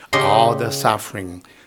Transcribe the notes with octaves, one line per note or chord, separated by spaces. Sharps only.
C#3 G4 D#5 C6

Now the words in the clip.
all the suffering,